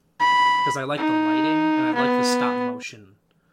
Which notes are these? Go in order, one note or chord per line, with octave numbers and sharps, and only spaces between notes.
B5
D#4
B3